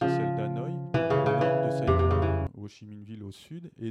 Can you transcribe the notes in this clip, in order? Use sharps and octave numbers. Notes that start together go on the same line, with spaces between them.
C#3 F3
C3 E3
C#3
C#3
E3
F2 C3
C3
C#3
E3